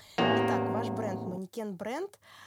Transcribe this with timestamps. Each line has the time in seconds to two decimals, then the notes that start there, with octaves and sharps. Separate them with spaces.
0.18 A1 E2 A#3